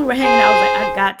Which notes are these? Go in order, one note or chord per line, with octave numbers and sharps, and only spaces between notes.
G#4 C5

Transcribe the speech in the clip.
we were hanging out, I was like, I got